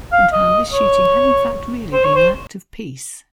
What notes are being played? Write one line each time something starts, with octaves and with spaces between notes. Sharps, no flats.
F5
D#5
C#5
C5
C#5
C5